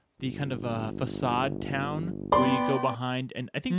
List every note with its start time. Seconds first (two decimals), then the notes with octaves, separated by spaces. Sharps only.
0.20 G1
2.32 B3 D5 G5 B5 C6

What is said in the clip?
the kind of uh, facade town where you go behind, and I think Hmm.